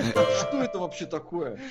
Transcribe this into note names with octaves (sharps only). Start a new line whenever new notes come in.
A#4 C5 D5 E5